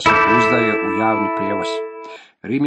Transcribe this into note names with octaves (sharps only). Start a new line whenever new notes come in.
E4 A4 D6 G6